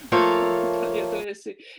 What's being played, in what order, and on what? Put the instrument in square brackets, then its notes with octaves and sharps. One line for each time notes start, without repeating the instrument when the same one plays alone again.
[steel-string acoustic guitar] F3 A3 A#3 A4 C#5 F5